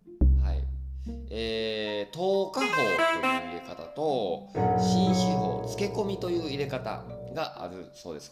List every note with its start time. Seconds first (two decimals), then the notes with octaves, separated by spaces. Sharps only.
0.21 C2
2.61 G#4
2.73 C5
2.98 E4
3.22 C4
4.55 B1 G2 A#2 F#3 C#4 F#5
5.06 E4 G#4 C#5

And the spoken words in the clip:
はい。えー、糖化法という入れ方と、紳士法、漬け込みという入れ方があるそうです。